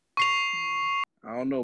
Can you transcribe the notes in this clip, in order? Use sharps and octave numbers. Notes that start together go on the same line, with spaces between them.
C#6 C7 F7